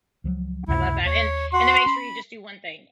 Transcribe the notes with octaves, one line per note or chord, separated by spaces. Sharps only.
C#2 F3 F#3
C#2 F#2 C3 E4
D#2 C#5
F#4 F#5 C6
C#4 B5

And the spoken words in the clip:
I love that. And and to make sure you just do one thing.